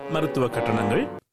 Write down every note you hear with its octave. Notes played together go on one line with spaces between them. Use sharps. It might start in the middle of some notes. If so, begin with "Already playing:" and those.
Already playing: C#3
B2 F#3 C#4 G4 B4
A#2 E3 B3 D4 F#4
G2 D3 F#3